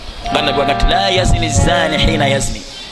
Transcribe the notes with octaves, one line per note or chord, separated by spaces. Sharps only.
A#2 G3 F5
A2 A#3
F#3 C#4
A#2 C#3 G#3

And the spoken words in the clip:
nga nabi waga nti la yazini zani hina yazini